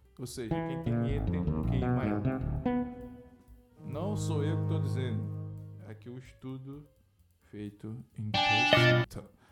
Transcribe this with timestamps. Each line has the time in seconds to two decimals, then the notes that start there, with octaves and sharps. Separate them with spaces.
0.51 E3
0.86 A#2
1.09 G#1
1.27 F2
1.47 D#2
1.63 A#1
1.82 B2
2.03 G#2
2.25 C3
2.41 D1
2.66 B3
3.81 G#2 D#3
8.34 D4 G5 G#5
8.73 B2 F4 D#5 D6 F6 A6 C#7